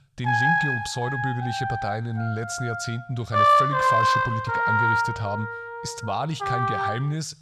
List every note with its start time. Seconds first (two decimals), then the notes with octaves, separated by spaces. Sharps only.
0.26 G#5
1.02 G#5
1.41 G5
2.18 F5
3.33 D5
3.72 C5
4.48 A#4
5.26 A#4
6.41 G4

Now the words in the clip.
den linke und pseudobürgerliche Parteien in den letzten Jahrzehnten durch eine völlig falsche Politik angerichtet haben, ist wahrlich kein Geheimnis.